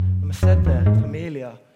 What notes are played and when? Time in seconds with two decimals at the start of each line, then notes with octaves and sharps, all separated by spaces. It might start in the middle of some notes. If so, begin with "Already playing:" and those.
Already playing: F#2
0.43 F#2
0.55 E2
0.66 E2
0.78 F#2
0.86 G#2
0.95 A2